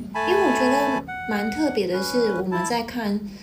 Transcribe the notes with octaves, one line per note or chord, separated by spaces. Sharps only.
A3 G#5 A5 B5
F#5
C#4 B4
E4 A5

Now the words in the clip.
因为我觉得蛮特别的是，我们在看